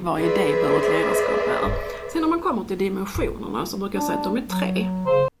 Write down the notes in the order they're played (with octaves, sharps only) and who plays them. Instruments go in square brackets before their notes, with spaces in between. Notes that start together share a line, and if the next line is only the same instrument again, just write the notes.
[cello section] G#4 B4 C5 D5 E5
[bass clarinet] D4
F#3
[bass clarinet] C#3 [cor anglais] C5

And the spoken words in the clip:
vad idéburet ledarskap är. Sen när man kommer till dimensionerna så brukar jag säga att de är tre.